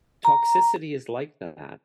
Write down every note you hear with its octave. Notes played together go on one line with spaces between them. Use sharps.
A#5